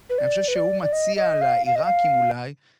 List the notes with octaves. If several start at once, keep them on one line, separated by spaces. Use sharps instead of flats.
B4
D5
B4
D5
D5
D#5
D#5
F5
F5
D#5
F5